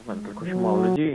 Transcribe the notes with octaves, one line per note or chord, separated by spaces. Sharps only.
G#3
E3
F#3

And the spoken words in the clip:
знали только очень мало людей.